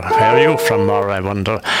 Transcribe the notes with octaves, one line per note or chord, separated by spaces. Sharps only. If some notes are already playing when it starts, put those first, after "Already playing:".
A4
E5
A#4